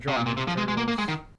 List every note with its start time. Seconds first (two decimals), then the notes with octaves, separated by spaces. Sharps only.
0.08 C3
0.16 A#2
0.26 A#2
0.37 C3
0.48 F3
0.57 G#3
0.68 G#3
0.77 A#3
0.88 A#3
0.98 G#3
1.08 D#3